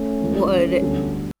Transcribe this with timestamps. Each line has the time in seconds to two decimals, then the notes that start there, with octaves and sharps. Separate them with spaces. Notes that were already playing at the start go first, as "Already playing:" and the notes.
Already playing: A3 C#4
0.20 C#2 C#3 E3
0.51 A3 C#4
0.82 D2 D3 G3 B3